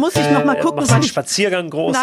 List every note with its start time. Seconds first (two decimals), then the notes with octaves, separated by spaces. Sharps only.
0.15 D3
0.89 C3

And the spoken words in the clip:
muss ich noch mal Äh, gucken, machst du einen ich- Spaziergang großen?